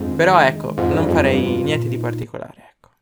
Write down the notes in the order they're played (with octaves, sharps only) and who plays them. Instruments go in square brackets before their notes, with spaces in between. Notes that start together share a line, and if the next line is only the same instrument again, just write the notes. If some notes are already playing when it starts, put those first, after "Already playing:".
Already playing: [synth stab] F2 G#2 [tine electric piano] D4
[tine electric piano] D#3
G#3
G#3
[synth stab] F2 G#2 [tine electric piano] C4
[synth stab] G2
[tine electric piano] F4
[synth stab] F2
[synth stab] G2 [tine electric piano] G3
[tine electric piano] F4
A#2
D#4